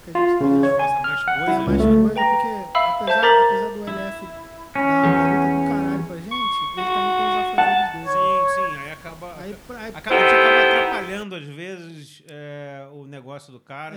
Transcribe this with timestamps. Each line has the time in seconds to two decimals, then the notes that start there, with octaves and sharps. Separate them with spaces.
0.15 F4
0.41 C#3
0.63 C#5
0.79 G#5
1.04 F6
1.28 F#5
1.48 E4
1.67 C#2
1.80 A3
2.16 B4 G5 A#5 A#6
2.75 E5 F5 B5 E6
3.07 C5 E5 A5 G6
3.23 A#4 A#5 D6 A6 B6 F#7
3.87 E4
4.75 C#4
5.03 E2
6.32 C#6
6.77 F#4
7.58 F#5 A5
8.05 C#5
10.10 B3 D#4 E4 G4 A4 C5